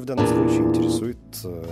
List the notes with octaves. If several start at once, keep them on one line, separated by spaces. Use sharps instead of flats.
E2 A#2 D4